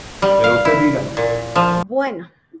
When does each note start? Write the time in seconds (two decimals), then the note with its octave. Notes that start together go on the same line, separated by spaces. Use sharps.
0.22 G3
0.44 F5
0.65 E4
1.17 A#2
1.56 F3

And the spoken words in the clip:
Pero usted díganos. Bueno,